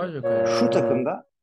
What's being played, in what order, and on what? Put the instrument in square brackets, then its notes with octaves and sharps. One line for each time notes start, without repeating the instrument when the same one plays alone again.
[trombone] A#2 [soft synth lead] C#5